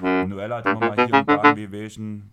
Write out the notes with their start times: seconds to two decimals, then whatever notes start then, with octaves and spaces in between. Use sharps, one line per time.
0.03 F#2
0.66 G2
0.81 A#2
0.98 B2
1.13 C#3
1.28 D3
1.44 D3